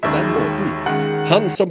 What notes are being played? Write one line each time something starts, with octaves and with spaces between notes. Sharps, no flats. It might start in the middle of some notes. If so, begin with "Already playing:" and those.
E1 D#2 D#3 G#3 E5
D#3 G#3 F#5